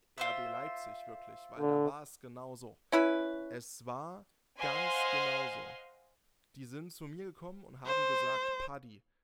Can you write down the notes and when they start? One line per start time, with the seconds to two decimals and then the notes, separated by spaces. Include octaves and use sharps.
0.18 F4 C5 E5
1.59 D3
2.92 C#4 E4 B4
4.58 C5 D#5 F5 F#5 G#5 C6
7.86 C5